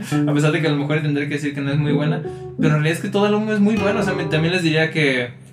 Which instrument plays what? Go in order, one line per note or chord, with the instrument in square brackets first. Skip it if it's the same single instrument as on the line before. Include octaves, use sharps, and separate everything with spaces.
[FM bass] D3
[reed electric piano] E2 C3 D#3
D#3 E3 G3 B3 A4
D#2 F#4
E2 D#3 A3 C4 C#4
[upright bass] G2 [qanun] G3 G#4
[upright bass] F#2 D3